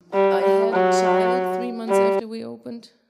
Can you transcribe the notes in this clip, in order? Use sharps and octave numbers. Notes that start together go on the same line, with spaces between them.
G3
G3
F#3
G3